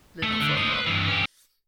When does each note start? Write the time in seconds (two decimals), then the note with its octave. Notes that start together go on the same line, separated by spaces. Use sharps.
0.23 A3
0.40 D3
0.55 C5 D#5
0.74 B4
0.87 G2 E3
1.07 C#4 G4